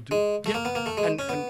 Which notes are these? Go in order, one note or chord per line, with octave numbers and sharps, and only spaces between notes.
G#3
A3
A#3
B3
A#3
A3
G#3
C#4
B3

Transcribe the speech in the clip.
do Yeah, and, and